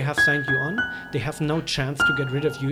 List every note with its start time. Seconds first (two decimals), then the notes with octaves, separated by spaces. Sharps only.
0.18 G#6
0.48 G#6
0.78 F#6
2.00 F6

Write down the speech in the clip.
have signed you on, they have no chance to get rid of you,